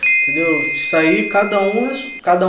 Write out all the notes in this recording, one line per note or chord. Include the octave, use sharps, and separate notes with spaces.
C7 D#7